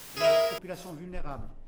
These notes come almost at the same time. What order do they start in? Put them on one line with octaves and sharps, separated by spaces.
G#4 E4 A#4